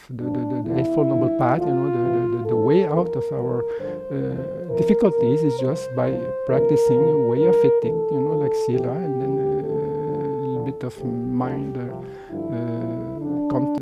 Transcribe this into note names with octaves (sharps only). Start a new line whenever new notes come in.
G2 F3 D4
E2 D3 F3 E4
G2 D3 F3
D2 D3 F3 F4
C2 C3 E3
G2 E3 A4
E2 D3 F3 A#4
C2 C3 E3
G2 D3 F3 C5
E2 C3 F3
F2 E3 A#4
F2 C3 E3
C2 C3 F3 C5
C2 A#2 F3
D2 C3 E3 A#4
E2 C3 F3
G2 D3 F3 A#4
D2 C3 E3 A4
D2 D3 F3
F2 C3 E3 G4
C2 C3 E3
D2 C3 F3 A4
G2 D3 F3
E2 D3 F3
D2 C3 F3 G4
D2 D3 F3
C2 C3 F3
G2 D3 F3 E4
C2 C3 F3
F2 D3 F3 D4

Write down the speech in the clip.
the, the, the, the Eightfold Noble Path, you know, the, the, the, the way out of our uh, difficulties is just by practicing a way of ethic, you know, like sila, and then uh, a little bit of mind. Uh, uh,